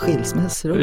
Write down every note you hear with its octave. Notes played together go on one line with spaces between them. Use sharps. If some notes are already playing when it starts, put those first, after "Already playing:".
Already playing: A2 F3 G4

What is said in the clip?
skilsmässor också.